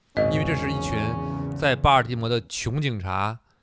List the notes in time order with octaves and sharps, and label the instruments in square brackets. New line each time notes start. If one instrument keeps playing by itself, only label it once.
[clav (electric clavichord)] G#1 [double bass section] E2 C#3 [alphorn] C#4 [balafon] D#5